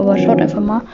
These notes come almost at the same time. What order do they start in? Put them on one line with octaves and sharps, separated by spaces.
B3 C#4 F#3 F3 D#3